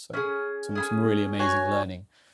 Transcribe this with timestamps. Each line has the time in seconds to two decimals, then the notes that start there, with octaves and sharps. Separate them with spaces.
0.14 C#4 E4 G#4
0.75 C#4 E4 G#4
1.39 F#4 C#5 G#5